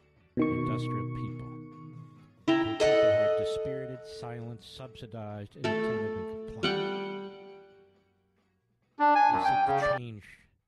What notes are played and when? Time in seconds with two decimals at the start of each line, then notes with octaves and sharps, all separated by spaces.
0.37 B2 D#3 C#6
2.48 E4 G5 A#5
2.80 A4 D#5 F#5
5.64 A3 A4
6.63 G3 F#5 G5
8.99 D4
9.15 G#5
9.32 F#2
9.45 G5
9.67 C#3
9.82 D5